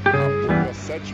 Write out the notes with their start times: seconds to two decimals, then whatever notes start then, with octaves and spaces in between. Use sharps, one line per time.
0.06 G4
0.14 C#3 G#4
0.49 E3 G3 B3